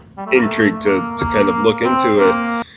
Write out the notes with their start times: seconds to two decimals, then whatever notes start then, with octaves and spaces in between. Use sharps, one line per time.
0.17 G3
0.26 A3
0.35 A#3
0.42 A3
0.85 A#3
1.18 A#3
1.84 C4
2.19 A#3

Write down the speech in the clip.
intrigue to to kind of look into it.